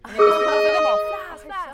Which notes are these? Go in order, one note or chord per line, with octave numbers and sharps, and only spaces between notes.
G#4 D#5 E6